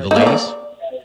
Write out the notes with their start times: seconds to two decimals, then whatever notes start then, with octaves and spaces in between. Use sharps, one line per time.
0.11 D#4
0.16 A#3
0.21 C#5
0.27 D5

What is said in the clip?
the ladies,